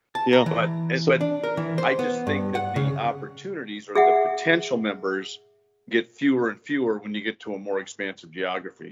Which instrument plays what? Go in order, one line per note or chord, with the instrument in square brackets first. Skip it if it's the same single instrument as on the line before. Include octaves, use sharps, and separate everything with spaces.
[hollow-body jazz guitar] A5
A#5
E3
D4
A#4
E3
C5
B3
G2
F#5
C#3
[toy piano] G#4 E5 F#5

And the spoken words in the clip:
Yeah. But So- but I just think that the opportunities or the potential members get fewer and fewer when you get to a more expansive geography.